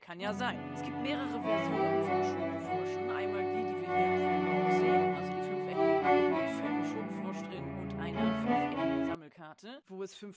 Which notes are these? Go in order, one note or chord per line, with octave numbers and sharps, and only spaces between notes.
F#2 C#3 E3 G3 B3
B3 D4
G2 E3 C#4 E4
E4 G4
D4 F#4
C#4 E4
G2 E3 D4 F#4
F#2 E3 D4 F#4
F#2 D3 D4 F#4
E4 G4
D4 F#4
A2 E3 C#4 E4
B3 D4
G3
E2 C#3 E3
A3 C#4
B3 D4
E2 C#3 E3 C#4 E4